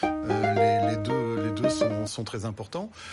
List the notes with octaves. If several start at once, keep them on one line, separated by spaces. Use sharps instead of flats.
D#4 G5
G4 G#5
F5
A#4 F5
D#4
A#4
D#4
D#4 D#5
D5
D#4